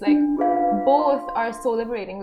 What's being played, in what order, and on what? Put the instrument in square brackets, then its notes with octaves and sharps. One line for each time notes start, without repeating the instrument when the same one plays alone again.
[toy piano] D4
F4 G#4 B4 F5
B4
F5 C6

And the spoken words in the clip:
Like, both are so liberating.